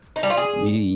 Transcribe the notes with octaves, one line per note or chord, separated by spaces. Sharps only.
D#4
G3
F4
G#4